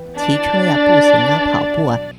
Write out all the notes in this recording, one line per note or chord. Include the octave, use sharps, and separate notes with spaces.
D4 D5 A6